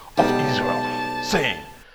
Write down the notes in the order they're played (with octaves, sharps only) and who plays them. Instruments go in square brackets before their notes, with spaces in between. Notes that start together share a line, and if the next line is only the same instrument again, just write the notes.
[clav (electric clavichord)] B1 [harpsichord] G3 [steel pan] G#3 B3 D#4 [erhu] A5